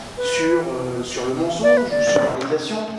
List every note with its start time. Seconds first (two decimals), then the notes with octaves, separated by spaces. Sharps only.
0.17 B4
1.63 D5
1.77 B4
1.90 D5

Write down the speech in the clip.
sur, euh, sur le mensonge ou sur l'organisation,